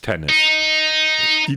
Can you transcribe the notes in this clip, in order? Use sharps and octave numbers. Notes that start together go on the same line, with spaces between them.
D#4